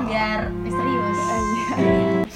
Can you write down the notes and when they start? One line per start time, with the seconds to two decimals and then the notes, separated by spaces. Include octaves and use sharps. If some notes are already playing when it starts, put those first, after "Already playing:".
0.20 G#2 F3
0.72 C5
1.75 G#2 C3 F#3 E4